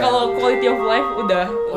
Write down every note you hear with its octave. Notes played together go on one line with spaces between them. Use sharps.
G4 F5 A5
A#5 C#6 D#6
A#4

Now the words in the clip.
Kalau quality of life udah oh,